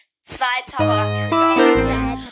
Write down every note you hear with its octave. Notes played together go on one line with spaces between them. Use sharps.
G#2 D#5
E4 B5 D6 E6
B3 D4 E4 A#4 C5
A1 C4